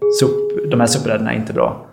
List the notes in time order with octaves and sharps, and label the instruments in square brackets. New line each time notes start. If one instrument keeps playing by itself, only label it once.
[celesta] G#4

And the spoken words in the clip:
Supp, de här suppbrädorna är inte bra.